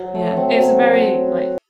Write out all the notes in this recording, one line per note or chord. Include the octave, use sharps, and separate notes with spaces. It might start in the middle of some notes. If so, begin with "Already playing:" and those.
Already playing: F#3
A3
C4
F#3
F#3